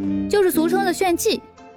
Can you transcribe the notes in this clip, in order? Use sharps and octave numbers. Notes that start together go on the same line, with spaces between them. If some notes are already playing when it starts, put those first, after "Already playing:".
Already playing: G2
E2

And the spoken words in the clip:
就是俗称的炫技。